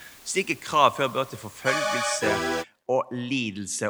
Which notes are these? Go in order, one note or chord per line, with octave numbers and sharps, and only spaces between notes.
D5 D#5 G#5 C#6 D6 F#6
E2 E4 G4 B4 G#6